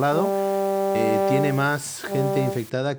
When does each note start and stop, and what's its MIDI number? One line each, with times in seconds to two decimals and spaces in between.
0.14 1.66 55
2.08 2.53 55